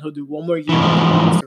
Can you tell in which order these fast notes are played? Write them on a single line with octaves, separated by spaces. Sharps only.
E3 B2 E2 G#2 F3